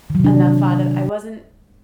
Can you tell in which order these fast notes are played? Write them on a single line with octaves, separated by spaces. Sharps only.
D#3 F#3 C3 D4 E3